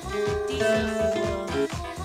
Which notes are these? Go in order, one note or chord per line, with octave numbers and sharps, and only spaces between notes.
G#3 G4
A3
F4
C#3 A3 G5